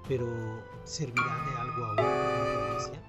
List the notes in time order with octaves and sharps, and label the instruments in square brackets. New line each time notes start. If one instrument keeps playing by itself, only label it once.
[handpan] B4
[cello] D#3 [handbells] C#6 F6 D7 [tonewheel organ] D#6
[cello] C3 D5 [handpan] F#4 G#4 [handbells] E5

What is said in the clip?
Pero, ¿servirá de algo ahora? preguntó Alicia.